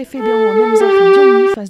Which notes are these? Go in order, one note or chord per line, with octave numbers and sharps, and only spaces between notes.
A4
G4